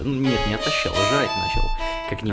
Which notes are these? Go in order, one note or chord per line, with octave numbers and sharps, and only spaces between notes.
C#4 G#4
D5 D#5
E4 D#5
A5
E4